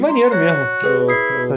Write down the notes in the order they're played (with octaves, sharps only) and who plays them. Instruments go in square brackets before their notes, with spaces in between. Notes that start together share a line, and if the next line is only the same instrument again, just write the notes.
[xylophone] A#5 [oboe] C6
[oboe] F#4 [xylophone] C#5
[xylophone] G#4 B4
[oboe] E4 [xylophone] D#6 C7